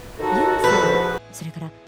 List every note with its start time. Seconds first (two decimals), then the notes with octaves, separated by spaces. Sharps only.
0.18 D#2 D#4 F#4 A4
0.64 E2 G#2 F3 B4